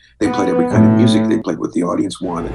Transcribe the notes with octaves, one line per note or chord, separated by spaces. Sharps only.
B3
A2